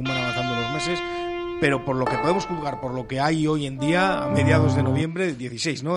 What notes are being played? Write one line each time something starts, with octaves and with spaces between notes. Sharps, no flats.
F4 F5
A4
D4
G2 C3